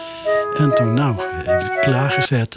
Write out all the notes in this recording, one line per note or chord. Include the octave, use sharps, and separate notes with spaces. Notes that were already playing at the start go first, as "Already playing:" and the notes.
Already playing: E4
G#4 D#5
E4
D#5
C#5
F#4 C#5
F#4 D#5
F#5
C#5 E5
F#4 F#5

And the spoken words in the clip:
En toen, nou, heb ik klaargezet.